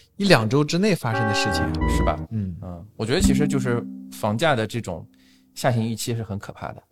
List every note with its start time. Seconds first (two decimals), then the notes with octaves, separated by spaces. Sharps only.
1.13 C#4 G4
1.50 E2 D#3
1.81 A#1 B5
3.20 G3 C4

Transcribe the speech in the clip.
一两周之内发生的事情啊，是吧？嗯。嗯，我觉得其实就是房价的这种下行预期是很可怕的。